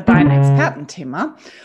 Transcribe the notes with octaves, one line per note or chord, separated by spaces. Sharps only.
A#3
D#3
D4
C#3